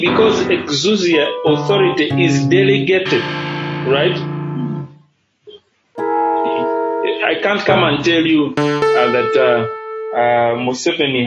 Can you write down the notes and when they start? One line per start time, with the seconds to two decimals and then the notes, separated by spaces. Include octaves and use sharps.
0.06 E2 G2 B2 B3 C4
1.12 B4 B5
1.25 D5
1.46 D3 D4 D#5
1.69 C4
2.10 C#3
3.06 D3 F3
5.98 E4 G#4 A#4 E5
7.69 C2 G#3 D5 D#5 F6
8.57 D3
8.82 A4